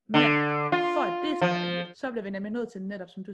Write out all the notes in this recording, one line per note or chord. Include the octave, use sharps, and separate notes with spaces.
D3
F4
F3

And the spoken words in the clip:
Men for at det skal være rimeligt, så bliver vi nemlig nødt til netop, som du